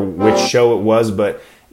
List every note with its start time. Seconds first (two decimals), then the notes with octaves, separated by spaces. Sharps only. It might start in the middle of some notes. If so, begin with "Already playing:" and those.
0.19 A#2 G3 C4